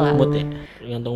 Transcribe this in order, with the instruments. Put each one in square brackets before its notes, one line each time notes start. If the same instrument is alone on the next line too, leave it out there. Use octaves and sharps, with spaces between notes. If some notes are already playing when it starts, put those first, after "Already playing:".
Already playing: [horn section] D3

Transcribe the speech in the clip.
lah. mood ya tergantung